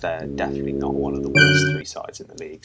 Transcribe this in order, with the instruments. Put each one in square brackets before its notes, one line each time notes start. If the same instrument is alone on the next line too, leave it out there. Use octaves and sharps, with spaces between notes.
[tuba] C#2
[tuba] F#2 [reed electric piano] D3 C#5 [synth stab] F#6 G6 D7